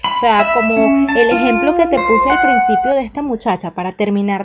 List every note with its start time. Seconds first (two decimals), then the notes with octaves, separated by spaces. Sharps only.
0.04 B5
0.39 E5
0.77 C#4
1.09 A5
1.32 F4
1.97 C5
2.30 F#5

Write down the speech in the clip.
O sea, como el ejemplo que te puse al principio de esta muchacha para terminar